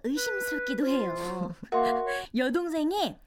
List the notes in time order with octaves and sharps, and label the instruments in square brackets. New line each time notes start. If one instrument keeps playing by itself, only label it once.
[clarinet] B4
[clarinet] F4 [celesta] C5
[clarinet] A#3 [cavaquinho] F#4 [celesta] A#4 E5 C6
[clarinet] C#5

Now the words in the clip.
의심스럽기도 해요. 여동생이